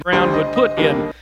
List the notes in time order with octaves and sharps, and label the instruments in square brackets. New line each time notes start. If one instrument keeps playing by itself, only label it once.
[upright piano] D2 D3 G3 C5
D#5
D#5
D#2 D3 G3 A#3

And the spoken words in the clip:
Brown would put in